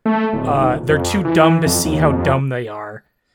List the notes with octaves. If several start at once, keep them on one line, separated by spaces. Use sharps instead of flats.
A3
D1
D#1
F2
E3
F2
D#2
F2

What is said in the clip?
uh they're too dumb to see how dumb they are.